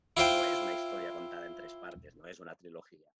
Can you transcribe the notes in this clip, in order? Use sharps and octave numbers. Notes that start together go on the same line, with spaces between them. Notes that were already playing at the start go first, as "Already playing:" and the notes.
E4 F4 C5 G5